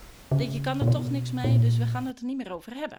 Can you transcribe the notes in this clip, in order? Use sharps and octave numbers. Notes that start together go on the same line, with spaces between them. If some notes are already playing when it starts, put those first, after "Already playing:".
C#3
A#2
B2
A#2